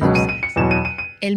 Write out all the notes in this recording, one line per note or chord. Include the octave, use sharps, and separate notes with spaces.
C#2 B2 F#3
D#7
D#7
C#7
E2 B2 F#3 E7
D#7
D#7
D#7